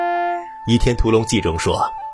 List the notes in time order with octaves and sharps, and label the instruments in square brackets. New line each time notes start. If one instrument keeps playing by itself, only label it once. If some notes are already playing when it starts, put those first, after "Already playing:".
Already playing: [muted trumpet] F4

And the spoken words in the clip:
《倚天屠龙记》中说